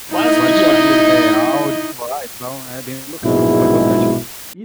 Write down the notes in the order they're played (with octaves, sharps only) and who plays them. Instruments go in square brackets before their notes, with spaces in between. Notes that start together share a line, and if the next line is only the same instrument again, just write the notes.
[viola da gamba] D#4 E4 D#5
[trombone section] A#1 G#2 B2 F#3 G#3 E4